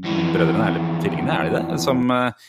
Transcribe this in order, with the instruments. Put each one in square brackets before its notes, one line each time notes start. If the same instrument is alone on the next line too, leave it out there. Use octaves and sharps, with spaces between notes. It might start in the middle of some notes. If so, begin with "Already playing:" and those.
[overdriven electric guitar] F2 E3